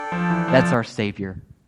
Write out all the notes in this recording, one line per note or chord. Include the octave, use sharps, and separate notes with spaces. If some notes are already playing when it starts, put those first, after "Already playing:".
Already playing: D4 A4 D5 G5
F3
E3
F3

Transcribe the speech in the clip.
That's our Savior.